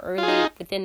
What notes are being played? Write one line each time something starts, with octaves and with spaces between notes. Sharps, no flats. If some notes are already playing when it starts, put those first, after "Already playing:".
D#4 F4 G#4